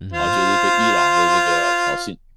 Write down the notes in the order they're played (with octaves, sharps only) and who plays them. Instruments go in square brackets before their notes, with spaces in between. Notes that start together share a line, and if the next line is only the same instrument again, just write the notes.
[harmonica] F4 C5